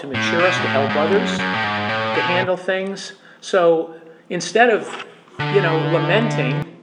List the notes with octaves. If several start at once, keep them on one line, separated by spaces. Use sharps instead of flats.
A2
B2
G#2
A2
G#2
F#2
F#2
A2
G#2
A2
B2
D3